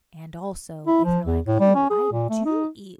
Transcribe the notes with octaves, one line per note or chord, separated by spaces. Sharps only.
E4
F3
E2
A2
G3
C#4
G#4
A#2
A3
D#4